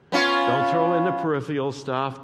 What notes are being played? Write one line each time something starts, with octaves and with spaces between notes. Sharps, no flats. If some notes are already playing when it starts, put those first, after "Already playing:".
B3 C#4 F4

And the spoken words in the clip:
Don't throw in the peripheral stuff.